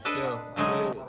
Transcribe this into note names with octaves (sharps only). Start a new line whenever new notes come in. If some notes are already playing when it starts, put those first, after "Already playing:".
D4 A4 B4 D5 D#5
D3 F#3 G#3 A3 D#4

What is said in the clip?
já, ég